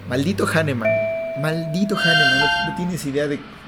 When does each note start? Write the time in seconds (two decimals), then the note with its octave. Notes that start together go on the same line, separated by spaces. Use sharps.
0.85 E5 D7
1.98 F5 F6 G6
2.41 A5